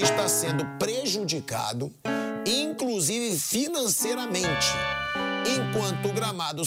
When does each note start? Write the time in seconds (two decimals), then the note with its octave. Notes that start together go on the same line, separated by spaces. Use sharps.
0.01 A#2 D#4 G#4 E5 G5 A#5
0.46 C#3
2.05 A3 C#4
3.99 B3 D4
4.44 C#2 C#5 D5 F5 A5 F#6 G#6
5.15 G3 C#4 B4
5.56 C3